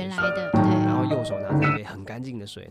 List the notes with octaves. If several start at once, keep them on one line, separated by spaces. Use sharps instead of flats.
D5 D#6 F6
A2 D#3 F#3 G5
D#5
D5
G1 C#2 D#4
E6 F#6 B6 C#7 D#7 E7